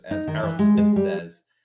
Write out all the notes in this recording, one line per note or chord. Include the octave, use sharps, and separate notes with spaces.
D#4
D#3
E3
G#3
G#3
G3